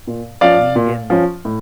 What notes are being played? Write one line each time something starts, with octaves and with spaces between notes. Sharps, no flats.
A#2
F3 C#4 D5 F5
A#2
F3 C#4
A2